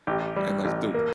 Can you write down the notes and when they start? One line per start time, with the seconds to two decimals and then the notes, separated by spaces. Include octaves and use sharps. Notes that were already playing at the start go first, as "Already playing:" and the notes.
0.07 A1 G4
0.36 G3
0.65 A1
0.94 A#3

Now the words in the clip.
and like the